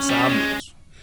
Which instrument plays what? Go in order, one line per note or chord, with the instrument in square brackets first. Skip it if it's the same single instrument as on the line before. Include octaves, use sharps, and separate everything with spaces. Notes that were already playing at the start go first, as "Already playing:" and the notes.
Already playing: [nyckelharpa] C#4
[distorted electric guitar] G3
G#3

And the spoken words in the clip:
sami leso.